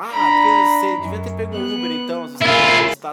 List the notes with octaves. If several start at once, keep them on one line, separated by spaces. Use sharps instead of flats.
D4 A#5 B5
F#2
B3 F#6
E4 F4 G#4 A#4